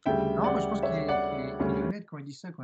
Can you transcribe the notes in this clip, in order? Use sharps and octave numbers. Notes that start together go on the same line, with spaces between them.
D2 C#3 G3 E5 G5
D5 F#5
C#5 E5
D5 F#5
D2 C#3 G3 C#4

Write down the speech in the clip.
Non, moi je pense qu'il est, qu'il est, est, honnête quand il dit ça, quand